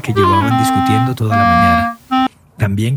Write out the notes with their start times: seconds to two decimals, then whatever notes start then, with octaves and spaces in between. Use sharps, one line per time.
0.16 G4
0.24 F4
0.33 E4
0.41 C#4
0.50 C4
1.31 A#3
2.12 C4